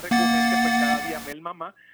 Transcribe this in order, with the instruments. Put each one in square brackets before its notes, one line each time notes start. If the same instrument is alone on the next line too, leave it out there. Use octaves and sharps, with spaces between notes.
[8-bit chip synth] A#3 F#5 A6